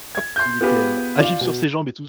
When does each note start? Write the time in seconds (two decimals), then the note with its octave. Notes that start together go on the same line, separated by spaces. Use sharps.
0.15 G#6
0.36 C6 G6
0.61 B3 F4 G4 G#4 B4
1.19 F4 D5
1.41 B2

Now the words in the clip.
hop, il était euh, agile sur ses jambes et tout.